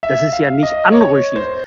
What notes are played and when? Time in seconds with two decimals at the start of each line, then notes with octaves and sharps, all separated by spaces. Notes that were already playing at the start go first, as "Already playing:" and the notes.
0.03 E5
0.33 F5
0.63 D#5
0.92 C#5
1.36 C5